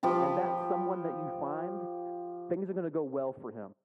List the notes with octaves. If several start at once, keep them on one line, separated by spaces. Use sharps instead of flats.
F3 G4 B5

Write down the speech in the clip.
And that's someone that you find, things are going to go well for him.